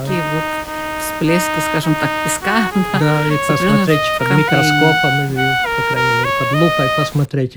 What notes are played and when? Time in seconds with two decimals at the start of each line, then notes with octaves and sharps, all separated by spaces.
0.08 D#4
0.67 D#4
1.25 D#4
1.84 D#4
2.43 F#4
2.72 G#4
3.01 A#4
3.31 C#5
3.89 D#5
4.20 A#4
4.48 F#5
5.37 F#5
5.66 A#4
5.95 A#4
6.25 C#5
6.54 D#5